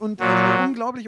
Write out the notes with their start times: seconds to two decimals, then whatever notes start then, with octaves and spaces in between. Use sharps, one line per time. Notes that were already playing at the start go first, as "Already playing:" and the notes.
0.20 A#2 F#3